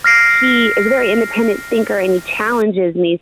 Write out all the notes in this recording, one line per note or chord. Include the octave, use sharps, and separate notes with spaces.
F6 A#6 C7 D7